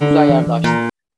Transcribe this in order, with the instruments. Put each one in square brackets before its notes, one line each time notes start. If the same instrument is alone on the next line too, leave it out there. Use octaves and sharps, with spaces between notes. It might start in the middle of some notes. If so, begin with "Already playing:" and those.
Already playing: [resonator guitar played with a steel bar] D3
[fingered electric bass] D4
E3
E3
[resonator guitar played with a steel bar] A#2 [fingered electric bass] A#3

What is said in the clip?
Güzel yerde açtın.